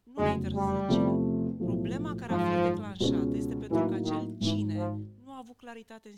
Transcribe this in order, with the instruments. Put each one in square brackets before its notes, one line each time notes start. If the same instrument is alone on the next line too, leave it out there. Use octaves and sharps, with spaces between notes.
[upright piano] F1 E2 C#3 F#3 [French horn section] G#3
[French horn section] G3
[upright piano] E2 C3 F3 A3
B1 A2 F3 A3
[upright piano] G#1 F#2 D#3 G#3 [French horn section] F3
[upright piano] C#2 B2 G#3 C#4
[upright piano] A2 F#3 A#3 D#4 F#4 [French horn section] E3
[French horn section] D#3
[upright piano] G#1 G#2 D#3 [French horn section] E3
[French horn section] F3